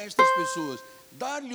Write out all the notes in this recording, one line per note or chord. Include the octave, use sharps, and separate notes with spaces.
C5